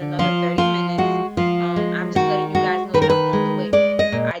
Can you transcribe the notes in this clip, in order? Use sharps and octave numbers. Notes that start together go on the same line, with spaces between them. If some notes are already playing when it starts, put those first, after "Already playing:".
Already playing: D3
F3 F4
F3 F4
G#3 F#4
F3 F4
G#3
D#3 F#4
G#3 F#4
D#3 B4
A#4
B4
G#3
G#3 D5
D#5
A#2